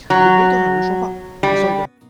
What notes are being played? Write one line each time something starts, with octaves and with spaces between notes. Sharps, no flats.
F#3
G3